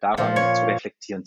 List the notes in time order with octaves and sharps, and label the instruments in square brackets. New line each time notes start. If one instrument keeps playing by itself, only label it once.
[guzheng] A#2 F3
C#5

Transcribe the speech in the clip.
daran zu reflektieren,